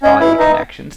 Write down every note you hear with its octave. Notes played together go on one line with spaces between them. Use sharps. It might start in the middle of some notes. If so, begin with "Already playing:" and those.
C#4 D#5
E4 B4
D#4 B4